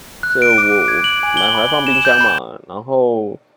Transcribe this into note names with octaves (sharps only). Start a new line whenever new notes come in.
F#6
D7
D6
G#6
F#7
G#5
G7
B5
F#7
E7
G6
B5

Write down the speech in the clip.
这我我。买回来放冰箱嘛，然后